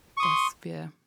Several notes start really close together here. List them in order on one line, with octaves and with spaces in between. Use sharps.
C#6 D#6 C6